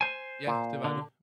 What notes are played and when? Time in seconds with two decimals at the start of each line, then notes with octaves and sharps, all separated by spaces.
0.01 C5 G#5
0.47 A#2
0.84 D3